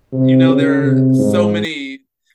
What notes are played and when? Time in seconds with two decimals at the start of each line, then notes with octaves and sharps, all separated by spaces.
0.12 C3
0.48 C#3
0.83 C3
1.19 G#2